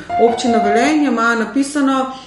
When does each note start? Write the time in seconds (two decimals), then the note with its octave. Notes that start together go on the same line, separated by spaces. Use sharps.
0.10 F5
0.27 F#5
0.46 F5
0.64 F5
0.82 F#5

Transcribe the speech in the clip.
občina Velenje ima napisano,